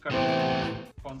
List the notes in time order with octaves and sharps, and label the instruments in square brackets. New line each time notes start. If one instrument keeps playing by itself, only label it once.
[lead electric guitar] A2 E3 [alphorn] C3 [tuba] B3